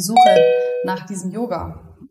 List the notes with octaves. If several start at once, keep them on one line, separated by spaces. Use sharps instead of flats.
F#5
D#5
B4